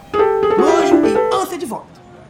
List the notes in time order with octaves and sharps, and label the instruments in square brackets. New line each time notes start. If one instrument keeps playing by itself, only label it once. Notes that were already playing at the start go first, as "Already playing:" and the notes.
[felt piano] G#4
G4 A4
G#4
A4
F#4 G#4
F4 G4
F4 G4
D4 E4
G4 A4
A4 B4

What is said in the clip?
Nojo e ânsia de volta.